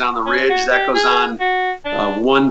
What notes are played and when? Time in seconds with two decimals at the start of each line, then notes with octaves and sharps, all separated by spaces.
0.26 C#4
0.49 F#4
0.71 G4
0.95 G#4
1.40 F#4
1.85 D4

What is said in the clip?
on the Ridge. That goes on uh, one